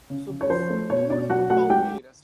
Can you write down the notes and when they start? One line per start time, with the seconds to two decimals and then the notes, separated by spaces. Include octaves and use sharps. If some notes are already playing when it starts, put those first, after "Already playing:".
0.10 C#3
0.30 C#3
0.41 C#5
0.50 F3 C5
0.70 A3
0.90 B2 C#5
1.10 B2 D4 D5
1.29 F#3 F#4 F#5
1.50 A3 F#4 F#5
1.70 G#3 G4 G5